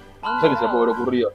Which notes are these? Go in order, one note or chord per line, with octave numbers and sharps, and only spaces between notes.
A5 B5 C6 F6 F#6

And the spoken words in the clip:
no sé qué se puede haber ocurrido.